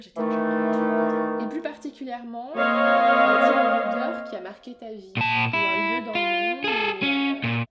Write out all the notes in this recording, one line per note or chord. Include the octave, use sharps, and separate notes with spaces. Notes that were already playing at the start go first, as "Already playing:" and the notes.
D#3 E3 A3
A#3 C4 C#5 D#5 F5
A#2 A5
E4
F4
G#4 A4
C#4
A#2